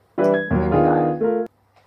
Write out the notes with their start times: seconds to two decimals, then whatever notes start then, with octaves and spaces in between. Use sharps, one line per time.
0.18 E3 G3 D4 E4 B4
0.34 G#6
0.51 D#2 F#3
0.71 D#3 B3 D4 F4 G#4
1.21 A3 F4 A#4